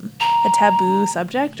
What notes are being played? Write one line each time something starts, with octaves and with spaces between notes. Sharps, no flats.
A#5